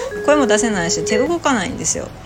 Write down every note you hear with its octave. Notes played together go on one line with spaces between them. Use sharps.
G#4
B4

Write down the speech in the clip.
声も出せないし手動かないんですよ。